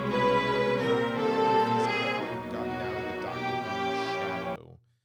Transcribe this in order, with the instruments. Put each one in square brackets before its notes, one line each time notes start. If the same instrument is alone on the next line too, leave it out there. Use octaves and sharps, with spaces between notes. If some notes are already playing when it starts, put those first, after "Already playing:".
Already playing: [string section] C2 B2 G#3 C#4 E4
B4
A#2 G3 C4 A#4
A4
G#4
E2 B2 F#3 A#3 D#4
F#4
G4
A#2 F3 A#3 C#4 E4 G4